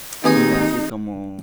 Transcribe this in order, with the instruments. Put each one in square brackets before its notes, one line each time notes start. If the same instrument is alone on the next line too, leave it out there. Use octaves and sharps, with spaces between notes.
[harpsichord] D#2 G#4 D#6 [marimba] C4 B4 G#5 [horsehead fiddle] D#4